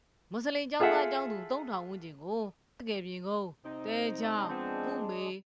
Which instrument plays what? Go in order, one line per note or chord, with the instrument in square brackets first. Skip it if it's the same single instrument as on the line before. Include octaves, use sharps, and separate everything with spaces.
[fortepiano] F4 G#4 A4 E5 F#5
[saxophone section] C3 C4 D#4
[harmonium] G#3 D4 G#4
[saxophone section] F3 B3 C4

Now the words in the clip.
မွတ်စလင်ကျောင်းသားကျောင်းသူ3000ဝန်းကျင်ကို တကယ်ပြင်ကုန်တဲချောင်းဘုမေ